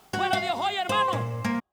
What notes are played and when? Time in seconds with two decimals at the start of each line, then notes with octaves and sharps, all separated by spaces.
0.13 F#4
0.33 F5
0.89 C5
1.13 A#2
1.44 A#3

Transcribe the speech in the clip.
fuera Dios hoy, hermanos,